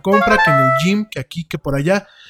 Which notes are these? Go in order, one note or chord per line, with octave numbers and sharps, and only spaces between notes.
C#5
F5
C5
A5
E5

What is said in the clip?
compra, que en el gym, que aquí, que por allá.